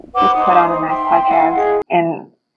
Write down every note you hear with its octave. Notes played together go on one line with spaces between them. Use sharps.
B4 C5 F#5 D6
D#4 C5 D#6
E5 G5 C6
E4 F5 F#5
G#4 D#5